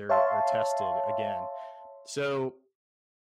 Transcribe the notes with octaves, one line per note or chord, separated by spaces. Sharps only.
C#5 E5 F5 A5 C6